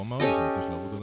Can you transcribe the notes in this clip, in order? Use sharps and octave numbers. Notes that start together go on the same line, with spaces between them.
C#4 G4 A4 D#5